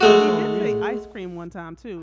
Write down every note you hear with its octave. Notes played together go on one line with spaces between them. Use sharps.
G#3 A3 F#4